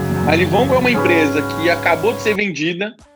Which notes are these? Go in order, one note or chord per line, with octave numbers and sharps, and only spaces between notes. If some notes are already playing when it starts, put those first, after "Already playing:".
Already playing: F#2 C#3 D#4 F#4
E2
F#2
E2
F#2
F#2
F#2
G#2 C#4 G#4 B4